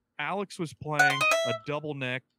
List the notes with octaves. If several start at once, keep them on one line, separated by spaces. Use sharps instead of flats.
F#5
C6
D#5
E5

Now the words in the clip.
Alex was playing a double neck